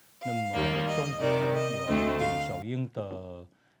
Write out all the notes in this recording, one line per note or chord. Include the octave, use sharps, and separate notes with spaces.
F5
D#2 D#3 G3 A#3
D#5
C3 D#3 G3 D5
D#5
D2 D3 A3 C4
F5